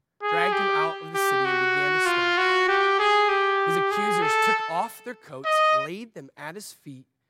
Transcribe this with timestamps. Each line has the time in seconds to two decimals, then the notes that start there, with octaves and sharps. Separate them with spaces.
0.22 G#4
0.52 G4
1.14 G4
1.45 F#4
2.06 F4
2.38 F#4
2.68 G4
2.99 G#4
3.29 G4
3.91 G#4
4.22 A4
5.45 D#5